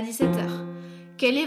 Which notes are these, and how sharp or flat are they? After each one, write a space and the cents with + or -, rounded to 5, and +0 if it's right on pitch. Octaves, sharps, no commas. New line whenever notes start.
F3 -20 C4 +25